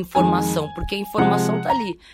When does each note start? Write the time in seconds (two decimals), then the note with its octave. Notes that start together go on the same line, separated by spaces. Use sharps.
0.15 F2 D#3 G#3 G#5
1.18 C3 F3 G#3 F#5
1.70 A#5